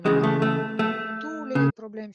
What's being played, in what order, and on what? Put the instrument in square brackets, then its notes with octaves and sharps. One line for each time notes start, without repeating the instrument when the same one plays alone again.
[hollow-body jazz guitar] C#2 C#3 E3 G#3
A3
A3
A3
C#3